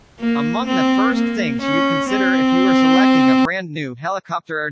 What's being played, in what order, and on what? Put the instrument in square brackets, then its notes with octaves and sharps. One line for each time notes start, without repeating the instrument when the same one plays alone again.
[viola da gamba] A#3
C4
A#3
C#4
C4